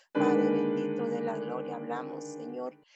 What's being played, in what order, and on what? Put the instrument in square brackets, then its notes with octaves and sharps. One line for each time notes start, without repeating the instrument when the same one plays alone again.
[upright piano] D3 D#3 G#3 A#3 D4 B4